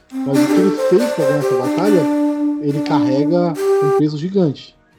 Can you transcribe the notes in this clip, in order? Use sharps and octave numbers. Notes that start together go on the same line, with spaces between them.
C4
D4
G4
A4
C5
D5
C5
G4
D4
D4
D4
G4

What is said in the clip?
Mas o que ele fez pra ganhar essa batalha, ele carrega um peso gigante.